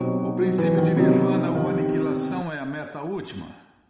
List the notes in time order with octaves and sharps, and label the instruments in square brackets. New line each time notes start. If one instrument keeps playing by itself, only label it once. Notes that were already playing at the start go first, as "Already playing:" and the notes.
Already playing: [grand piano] B2 F#3 C4 D#4 G4
[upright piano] F#3
E3
D#3
[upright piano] C3 [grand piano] D#3 F#3 B3 D#4
[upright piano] D#3